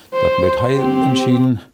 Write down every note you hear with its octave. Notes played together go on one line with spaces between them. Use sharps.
C5
C4 G4